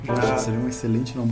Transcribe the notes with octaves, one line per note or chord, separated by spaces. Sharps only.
G3
A3